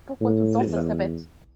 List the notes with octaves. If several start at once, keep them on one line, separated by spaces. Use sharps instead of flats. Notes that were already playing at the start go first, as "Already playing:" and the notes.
A2
E2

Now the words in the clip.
Pourquoi tout le temps ça se répète?